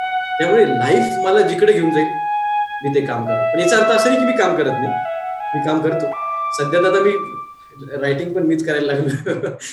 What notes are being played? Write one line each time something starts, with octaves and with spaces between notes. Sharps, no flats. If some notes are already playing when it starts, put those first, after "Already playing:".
Already playing: F#5
G#5
E5
G#5
F#5
E5
F#5
G#5
E5
D6